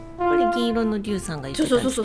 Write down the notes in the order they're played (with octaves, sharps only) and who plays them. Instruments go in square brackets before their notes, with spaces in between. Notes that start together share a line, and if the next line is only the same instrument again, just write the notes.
[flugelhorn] F4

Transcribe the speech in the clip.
これ銀色の竜さんが言ってたんですか？